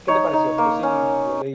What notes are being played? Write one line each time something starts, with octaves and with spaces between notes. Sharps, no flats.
D#4 C#5
D#4
A#3
C#4